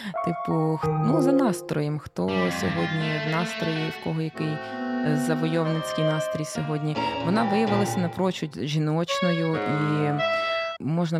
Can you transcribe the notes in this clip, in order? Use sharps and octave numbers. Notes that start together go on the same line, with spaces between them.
E5 F5 C#6
A#5
D#3 A#4 G5 G#5 D#6
F4 C5
G3
F2
G2
F4
A3
A#3
A3
A3
F#4
A2 A3 C4 F#4
B3
D2 C5 D5 D#5 C6
A#3
E2 C#4 E4 A#5
A#2
D#2 E3 G4
D2 A#2 D3 G4
C#5
G#2
E5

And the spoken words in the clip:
Типу, ну за настроєм. Хто сьогодні в настрої, в кого який завойовницький настрій сьогодні? Вона виявилася напрочуд жіночною і. Можна